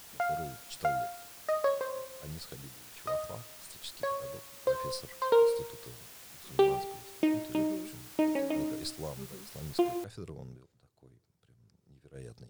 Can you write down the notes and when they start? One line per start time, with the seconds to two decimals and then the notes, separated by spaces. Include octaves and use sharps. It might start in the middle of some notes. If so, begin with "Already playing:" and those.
0.20 F5
0.85 F5
1.49 D#5
1.64 C#5
1.81 C5
3.07 D#5
4.03 C#5
4.67 C5
5.22 C5
5.32 A#4
6.59 G4
7.23 D#4
7.55 D#4
8.19 D#4
8.35 C#4
8.50 D#4
9.79 F4